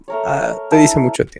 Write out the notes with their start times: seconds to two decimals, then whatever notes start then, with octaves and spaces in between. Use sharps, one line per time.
0.08 A3 A#4 C#5
0.71 E4 A5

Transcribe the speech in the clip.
ah, te dice mucho a ti.